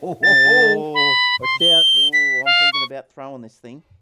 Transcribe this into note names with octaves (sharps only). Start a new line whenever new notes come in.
A6
B5
C6
G7
B6
F5
C#6